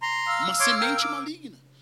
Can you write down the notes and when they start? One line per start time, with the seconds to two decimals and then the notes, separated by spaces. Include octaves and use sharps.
0.02 A#5 C6
0.27 F5 E6
0.60 C#5 C6 D6
0.81 A#4 G5
1.02 D6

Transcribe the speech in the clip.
uma semente maligna,